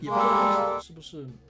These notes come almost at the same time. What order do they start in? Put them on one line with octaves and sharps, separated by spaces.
G#3 A#3 G3 A4